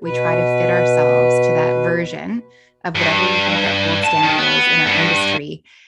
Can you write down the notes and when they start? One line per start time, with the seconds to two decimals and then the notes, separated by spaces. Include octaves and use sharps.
0.04 B2 B4
2.95 G2
4.04 A5
4.23 D#3
4.38 B3
4.86 G2